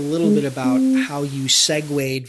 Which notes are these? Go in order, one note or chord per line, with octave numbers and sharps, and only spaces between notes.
G#3
C4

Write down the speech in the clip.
little bit about how you segued